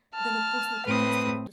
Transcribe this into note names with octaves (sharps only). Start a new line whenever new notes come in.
A5 F6
A2 C4 B4 D#6